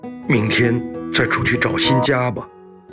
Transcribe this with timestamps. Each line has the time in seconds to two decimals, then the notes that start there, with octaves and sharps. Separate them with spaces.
0.03 B3
0.34 E3
0.64 B3
0.94 E3
1.25 E3
1.54 E3
1.85 E3 B3 D#4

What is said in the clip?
明天再出去找新家吧。